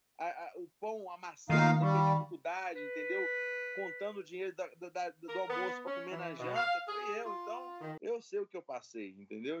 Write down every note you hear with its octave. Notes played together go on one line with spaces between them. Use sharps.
D#3 A3 A#3 D#4 F4 F5
G3 F5 B5 C#6
B4
A#4
B3
C#4
E3
B2
F5
G#4
F4
D#3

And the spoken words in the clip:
a, a, o pão amassado, que é dificuldade, entendeu? Contando o dinheiro da, da, do almoço para comer na janta, foi eu. Então, eu sei o que eu passei, entendeu?